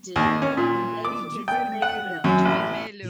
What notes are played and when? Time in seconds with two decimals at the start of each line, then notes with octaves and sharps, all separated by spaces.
0.16 D#2
0.42 C#4
0.57 A#2
1.05 D6
1.48 G5
1.82 F#5
2.24 F#2
2.45 A1